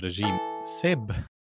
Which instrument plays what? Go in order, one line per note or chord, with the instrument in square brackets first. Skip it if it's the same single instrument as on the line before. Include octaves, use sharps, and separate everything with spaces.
[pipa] E3 A4